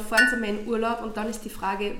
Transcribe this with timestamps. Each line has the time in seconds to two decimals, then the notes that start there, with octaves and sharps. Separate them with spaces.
0.17 F#6 A6 A#6 F7